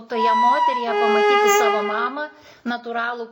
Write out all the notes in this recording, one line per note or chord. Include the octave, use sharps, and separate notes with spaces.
B5
G#4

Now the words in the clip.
toje moteryje pamatyti savo mamą, natūralų